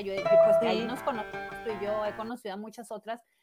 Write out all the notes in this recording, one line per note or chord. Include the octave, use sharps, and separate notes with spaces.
D5
E3 E5
G3
E3
G3
A2
G3
G3
G3
A#2
G3
A#2